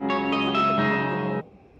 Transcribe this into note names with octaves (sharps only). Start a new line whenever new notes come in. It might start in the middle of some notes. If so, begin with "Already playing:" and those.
Already playing: C#2 C#3 F#3
C#5
D#5
E5
F#2 C#3 G#3 D#4